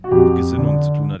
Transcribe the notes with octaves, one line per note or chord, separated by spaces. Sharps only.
F#4
F2 G4
D3 D4